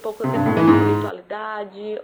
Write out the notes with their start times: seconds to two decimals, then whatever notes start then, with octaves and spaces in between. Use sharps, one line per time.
0.24 C3
0.35 G2
0.46 A2
0.57 E3
0.68 G#2